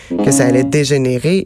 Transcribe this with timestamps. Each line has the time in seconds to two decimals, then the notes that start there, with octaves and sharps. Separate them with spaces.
0.10 F2
0.18 G#2
0.26 C#3